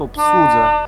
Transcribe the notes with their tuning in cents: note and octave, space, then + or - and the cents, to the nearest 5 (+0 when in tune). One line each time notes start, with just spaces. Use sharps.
D4 +40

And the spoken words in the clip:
obsłudze.